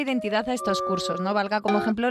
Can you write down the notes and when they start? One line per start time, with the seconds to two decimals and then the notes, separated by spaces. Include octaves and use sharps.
0.10 D#5
0.58 F#4 C#5 D6
1.68 F4 G#4 G5 D#6 F#6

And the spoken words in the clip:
identidad a estos cursos, ¿no? Valga como ejemplo